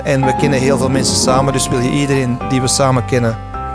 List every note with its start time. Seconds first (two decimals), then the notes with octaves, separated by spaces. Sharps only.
0.23 G#2 G#5
0.38 F#3 A#3
0.51 G#2
0.66 F#3 A#3
0.80 F#2
0.94 F3 G#3
1.08 F#2
1.22 F3 G#3
1.36 D2